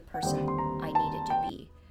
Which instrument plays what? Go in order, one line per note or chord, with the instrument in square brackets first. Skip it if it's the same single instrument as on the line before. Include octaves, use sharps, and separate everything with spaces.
[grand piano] F#5
D#2 D3 G3 C4 G5
C6
A#5
A5
G5